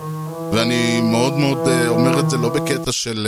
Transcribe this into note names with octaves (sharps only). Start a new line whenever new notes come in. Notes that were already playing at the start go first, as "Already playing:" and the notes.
Already playing: D#3
E3
E3
E3
D#3
E3